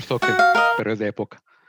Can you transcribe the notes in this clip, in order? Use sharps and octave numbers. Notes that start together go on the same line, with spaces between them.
F#4 F#5
F5
A#4 D#5 F5